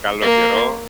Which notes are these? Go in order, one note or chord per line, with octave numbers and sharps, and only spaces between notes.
A#3